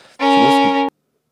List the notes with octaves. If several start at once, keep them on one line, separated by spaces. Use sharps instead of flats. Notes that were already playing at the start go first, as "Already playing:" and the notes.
C#4 A#4